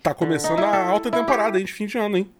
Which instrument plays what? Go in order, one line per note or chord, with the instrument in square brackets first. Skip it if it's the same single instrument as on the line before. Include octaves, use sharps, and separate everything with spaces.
[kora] D3
D#4
E4
A4
E4
G4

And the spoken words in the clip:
Tá começando a alta temporada aí de fim de ano, hein?